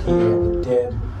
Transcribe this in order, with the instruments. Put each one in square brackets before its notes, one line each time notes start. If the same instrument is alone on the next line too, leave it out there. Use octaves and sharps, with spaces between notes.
[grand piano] F3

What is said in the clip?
hear, the dead